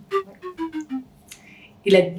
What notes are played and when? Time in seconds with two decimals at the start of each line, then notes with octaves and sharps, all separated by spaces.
0.11 G4
0.42 F#4
0.58 E4
0.73 D#4
0.90 C4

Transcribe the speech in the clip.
Et la-